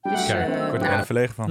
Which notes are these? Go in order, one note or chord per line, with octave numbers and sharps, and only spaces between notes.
G3 G5
F#3 A3 F#5
F#5
A3 C4
E6
G4 B4 F#6